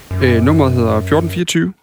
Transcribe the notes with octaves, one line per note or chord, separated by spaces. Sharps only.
F#2